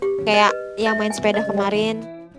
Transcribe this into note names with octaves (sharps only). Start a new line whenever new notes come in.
G4
D#5
B4
E5
G#5
D#5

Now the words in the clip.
Kayak yang main sepeda kemarin